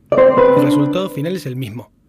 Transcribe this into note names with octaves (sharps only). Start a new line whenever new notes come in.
D5
C4 C5
C4 B4
D4